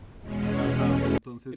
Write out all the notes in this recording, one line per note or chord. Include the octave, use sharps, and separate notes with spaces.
E2 B2 G#3 C#4
E2 B2 A3 C#4